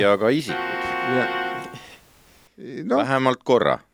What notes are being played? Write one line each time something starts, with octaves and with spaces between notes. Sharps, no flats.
F3 A#3 C4 F#4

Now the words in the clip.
ja ka isikud. No, vähemalt korra.